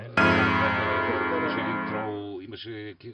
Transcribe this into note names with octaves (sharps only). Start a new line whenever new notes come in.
F2 G#2 E5 F6 G#6 D#7